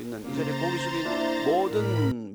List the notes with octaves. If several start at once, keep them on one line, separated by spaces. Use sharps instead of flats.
C#3 A#3 C5 A#5 A6
A#3 D4 E4 E5
A2 A#4 B5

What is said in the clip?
있는 이 자리에 고기 숙인 모든